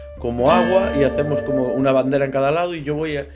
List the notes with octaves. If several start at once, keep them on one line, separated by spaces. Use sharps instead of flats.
A#3 A4 D5 G5